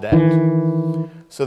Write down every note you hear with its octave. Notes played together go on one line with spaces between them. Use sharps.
D#3 E3